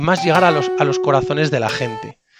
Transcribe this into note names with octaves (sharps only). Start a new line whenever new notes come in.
G5
F#4
A4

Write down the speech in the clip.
más llegar a los, a los corazones de la gente.